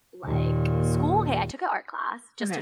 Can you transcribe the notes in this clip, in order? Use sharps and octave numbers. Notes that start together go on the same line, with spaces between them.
D#2 A#2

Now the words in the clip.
like school. Okay, I took an art class just Okay.